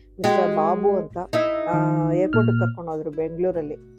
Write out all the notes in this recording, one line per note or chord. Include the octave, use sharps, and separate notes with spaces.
G#3 F#4 G4
D#4 E4 E5
D#3
A#2 F6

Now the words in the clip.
mister Babu ಅಂತ. ಏರ್ಪೋರ್ಟಿಗೆ ಕರ್ಕೊಂಡು ಹೋದ್ರು ಬೆಂಗಳೂರಲ್ಲಿ.